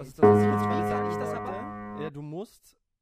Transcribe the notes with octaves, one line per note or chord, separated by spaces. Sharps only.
G#2